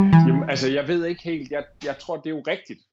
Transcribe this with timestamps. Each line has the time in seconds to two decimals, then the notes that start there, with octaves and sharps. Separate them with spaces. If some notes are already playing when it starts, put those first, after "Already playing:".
Already playing: G3
0.13 E3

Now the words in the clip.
jamen, altså, jeg ved ikke helt. Jeg, jeg tror, det er jo rigtigt.